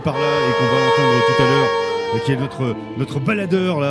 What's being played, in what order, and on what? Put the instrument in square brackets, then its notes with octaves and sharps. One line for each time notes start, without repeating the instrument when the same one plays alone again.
[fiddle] A#4 [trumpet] C#5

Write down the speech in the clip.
par-là et qu'on va entendre tout à l'heure, euh, qui est notre notre baladeur là